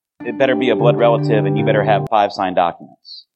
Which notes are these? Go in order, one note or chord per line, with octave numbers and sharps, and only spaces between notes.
D4
G4
A3
D3
D4
G4
G3
A#2
C4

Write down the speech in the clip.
it better be a blood relative and you better have five signed documents.